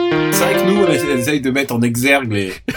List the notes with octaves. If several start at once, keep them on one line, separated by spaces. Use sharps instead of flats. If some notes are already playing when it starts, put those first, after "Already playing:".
Already playing: F4
D#3
G3
C5
F4 D5
F4
C5